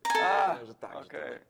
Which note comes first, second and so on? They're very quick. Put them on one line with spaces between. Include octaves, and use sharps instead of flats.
A#5 G#5 A4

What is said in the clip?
Ja A, powiedziałem, że tak, że to my.